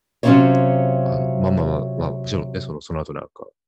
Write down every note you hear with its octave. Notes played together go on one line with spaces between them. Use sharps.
C3 F#3 C#4 F4 C5 C#5